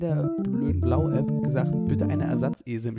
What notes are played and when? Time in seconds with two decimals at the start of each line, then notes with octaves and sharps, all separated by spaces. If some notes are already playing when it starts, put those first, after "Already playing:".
0.09 D3
0.24 E4
0.38 G3
0.53 A#3
0.68 F2
0.83 E4
0.98 D3
1.12 A3
1.28 D3
1.43 D3
1.57 F3
1.73 A3
1.87 G2
2.02 D4
2.17 E3
2.32 A#3